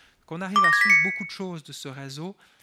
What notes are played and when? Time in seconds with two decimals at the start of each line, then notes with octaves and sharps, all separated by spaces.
0.56 D6
0.64 A#6
0.73 G#6
0.81 B6
0.90 C#7